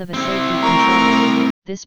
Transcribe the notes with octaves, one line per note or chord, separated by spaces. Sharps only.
C4 E4
A3 A#4 A#5 C#6